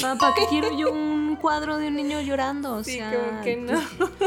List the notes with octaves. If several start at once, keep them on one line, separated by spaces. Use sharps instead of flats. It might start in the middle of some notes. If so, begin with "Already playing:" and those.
F5 C6 C#6